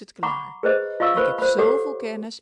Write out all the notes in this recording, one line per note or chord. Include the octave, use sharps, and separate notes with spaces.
F#5 A#5 B5 C#6 D6
G#4 B4 C5 D#5
F4 D#5 F5 C#6 E6
B4 C5 B5 C#6
C5 B5
G4 A4 C#5 F#5 D6